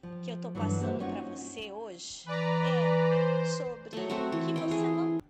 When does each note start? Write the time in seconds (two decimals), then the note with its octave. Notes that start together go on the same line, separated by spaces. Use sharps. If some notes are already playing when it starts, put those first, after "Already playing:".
0.03 F3
0.55 G2 B2 D3 E3 F#3
0.80 A#3 F#4 A4 C5 E5
1.00 C#4 D#4 F4 F#4
2.26 E3 B4 D5 A#5
3.10 C5
3.93 F#3 A3
4.10 A3 C4 F#4
4.32 E3
4.56 E3 G5
4.71 G#4